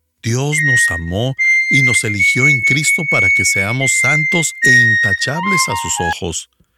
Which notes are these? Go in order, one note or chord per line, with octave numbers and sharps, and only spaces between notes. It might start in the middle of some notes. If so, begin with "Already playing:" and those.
C7
A#6
C7
C#7
C#7
C#7
C#7
C#7
C7
A#6
A#5
C6
A#5
G#5